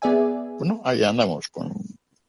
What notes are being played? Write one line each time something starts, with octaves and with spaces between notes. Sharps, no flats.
B3 G#4 D5 E5 G#5